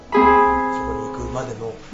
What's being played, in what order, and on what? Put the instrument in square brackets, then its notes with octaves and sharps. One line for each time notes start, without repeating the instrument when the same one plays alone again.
[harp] C4 G#4 B5